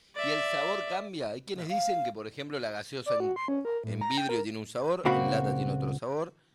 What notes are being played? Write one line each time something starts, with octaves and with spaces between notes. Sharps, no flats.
D5 E5
F5
D5
F#4
C6
C#4
A#4
A2
A#5
G5
A#4
C#2 A#2 A#3 C4 F#4 B5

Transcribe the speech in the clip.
Y el sabor cambia. Hay quienes dicen que, por ejemplo, la gaseosa en, en vidrio tiene un sabor, en lata tiene otro sabor.